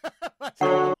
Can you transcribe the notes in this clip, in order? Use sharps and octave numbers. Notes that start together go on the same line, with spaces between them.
D3 F#3 F#5 C#6